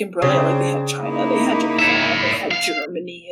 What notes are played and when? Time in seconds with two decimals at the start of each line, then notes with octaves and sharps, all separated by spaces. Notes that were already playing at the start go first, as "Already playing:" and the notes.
0.22 C#3 C4 D4
1.03 A#3 D#4 E4
1.79 C#5 E5
2.51 F5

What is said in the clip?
and brilliant. Like they had China, they had Japan, they had Germany